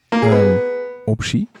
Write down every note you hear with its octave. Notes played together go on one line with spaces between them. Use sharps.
A#3
G#4
B3